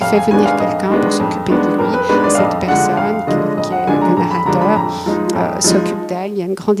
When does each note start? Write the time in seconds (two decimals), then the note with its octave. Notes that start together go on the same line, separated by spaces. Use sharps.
0.01 F2 F5
0.15 G#5
0.31 D#3 G#3 B3 D4 G#5
0.46 F5
0.60 F2 D#5
0.90 D#3 G#3 B3 D4
1.20 F2
1.49 D#3 G#3 B3 D4
1.79 F2 A#4
1.94 B4
2.09 D#3 G#3 B3 D4 B4
2.24 D5
2.35 F5
2.38 F2 D#5
2.68 D3 F3 G#3 D4 F#5
2.97 F2 F5
3.27 D3 F3 G#3 D4 D#5
3.57 F2 D#5
3.72 F#5
3.87 D3 F3 G#3 D4 G#5
4.02 A#5
4.17 F2 A#5
4.31 B5
4.45 D3 F3 G#3 D4 A#5
4.61 B5
4.76 F2 A#5
5.06 F3 G#3 D#4
5.35 F2
5.64 F3 G#3 D#4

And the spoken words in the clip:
fait venir quelqu'un pour s'occuper de lui. Et cette personne, qui, est le narrateur, euh, s'occupe d'elle. Il y a une grande